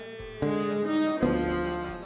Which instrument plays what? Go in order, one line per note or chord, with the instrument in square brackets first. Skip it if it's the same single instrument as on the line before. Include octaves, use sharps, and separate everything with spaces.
[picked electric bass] D3 [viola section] G#3
[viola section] D#4
[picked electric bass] D2 B3 [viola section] F3